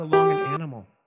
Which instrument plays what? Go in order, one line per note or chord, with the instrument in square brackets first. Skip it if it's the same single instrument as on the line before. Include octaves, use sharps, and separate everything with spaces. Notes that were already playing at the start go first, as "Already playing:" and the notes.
[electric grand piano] G4